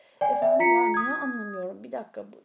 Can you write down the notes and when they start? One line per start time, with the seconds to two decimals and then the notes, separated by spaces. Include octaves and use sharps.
0.21 D5 G5 G#5
0.42 E5
0.59 F4 A#5 B6 C#7
0.94 D#6 G#6